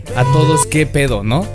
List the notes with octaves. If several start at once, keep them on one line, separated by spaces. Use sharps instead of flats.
C3 B4
C#3
C3